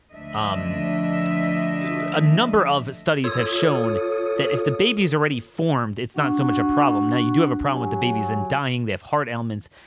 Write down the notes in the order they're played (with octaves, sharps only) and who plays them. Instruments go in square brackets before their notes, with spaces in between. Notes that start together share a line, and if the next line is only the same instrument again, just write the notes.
[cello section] D2 F3 A3 D4 D#5 E5
[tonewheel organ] F4 A4 C#5 D#6
[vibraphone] D4 [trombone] F#4
[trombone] F#3 [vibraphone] G4 G#5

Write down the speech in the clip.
um, a number of studies have shown that if the baby's already formed, it's not so much a problem. Now, you do have a problem with the babies then dying; they have heart ailments.